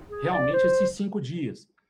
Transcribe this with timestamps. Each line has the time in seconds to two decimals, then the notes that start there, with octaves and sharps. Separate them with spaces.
0.10 G#4
0.32 D5
0.53 C5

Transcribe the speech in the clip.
realmente esses cinco dias.